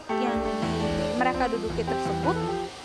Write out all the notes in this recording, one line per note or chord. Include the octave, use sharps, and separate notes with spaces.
A3 G4
D4
A3
E2
D4
D4
F3
C4
F3
E2
C4 G4
E2
E2 B4
A4
F3
G4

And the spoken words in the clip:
yang di mereka duduki tersebut